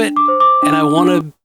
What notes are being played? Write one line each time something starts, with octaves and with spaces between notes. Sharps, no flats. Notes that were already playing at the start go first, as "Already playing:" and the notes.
Already playing: D4
D6
C5
D6
D4
D4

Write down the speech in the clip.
it, and I want to